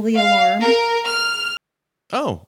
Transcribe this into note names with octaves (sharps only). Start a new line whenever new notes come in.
F5
A#4
F6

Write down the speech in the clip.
the alarm. Oh,